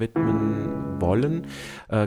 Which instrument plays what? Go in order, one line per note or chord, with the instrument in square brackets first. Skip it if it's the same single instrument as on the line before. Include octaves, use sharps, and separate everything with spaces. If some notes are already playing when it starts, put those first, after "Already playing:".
[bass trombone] C#2 [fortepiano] E3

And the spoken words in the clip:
widmen wollen, äh,